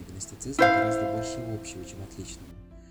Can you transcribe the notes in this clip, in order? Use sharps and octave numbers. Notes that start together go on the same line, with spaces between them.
E4 C5 F5